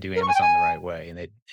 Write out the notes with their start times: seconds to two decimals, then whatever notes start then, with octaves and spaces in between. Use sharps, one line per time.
0.16 A#4
0.22 C#6
0.28 G#5
0.35 G5
0.41 G#5